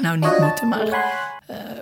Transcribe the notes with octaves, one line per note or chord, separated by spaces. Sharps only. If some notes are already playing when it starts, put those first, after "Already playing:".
D4 F4 F#4 C#5 D#5 F#5
A5
G#3 A3
C#5 F#5 G#5 B5 C6 F#6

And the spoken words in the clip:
Nou, niet moeten, maar eh,